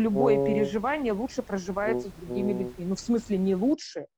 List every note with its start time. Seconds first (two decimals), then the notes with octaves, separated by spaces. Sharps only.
0.15 C#3
1.85 B2
2.28 B2